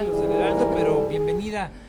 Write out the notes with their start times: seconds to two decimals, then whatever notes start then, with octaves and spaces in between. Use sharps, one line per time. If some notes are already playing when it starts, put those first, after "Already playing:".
Already playing: G#4
0.13 G#2 E3 G3
0.44 A#4
0.76 A4
1.08 G#4